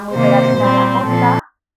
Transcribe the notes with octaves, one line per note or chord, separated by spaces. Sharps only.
C3 D#3 A#3 C5
A#2 G3 C4
A#2 F3 C4 A4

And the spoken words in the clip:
muy pegadita a la costa,